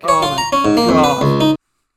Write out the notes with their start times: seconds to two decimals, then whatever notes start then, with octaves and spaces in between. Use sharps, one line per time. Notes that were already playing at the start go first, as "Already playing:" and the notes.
0.08 C#5
0.22 F4
0.38 A#5
0.53 C#4
0.65 G#2
0.77 A#3
0.89 F2
1.04 B4
1.21 C#2
1.41 D#4